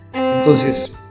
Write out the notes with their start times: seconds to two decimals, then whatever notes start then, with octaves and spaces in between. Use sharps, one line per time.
0.14 C4